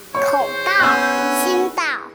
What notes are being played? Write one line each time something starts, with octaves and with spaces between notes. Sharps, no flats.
C5 C#5 C#6
B3 C#4 E6 F#6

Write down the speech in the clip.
口道、心道，